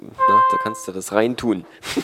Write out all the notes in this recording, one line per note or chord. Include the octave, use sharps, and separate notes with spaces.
C5